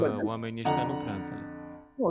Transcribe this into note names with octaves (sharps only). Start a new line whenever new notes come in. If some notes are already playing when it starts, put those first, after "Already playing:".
Already playing: F2
F2 D3 F#5 A#5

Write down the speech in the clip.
că oamenii ăștia nu prea înțeleg. Nu,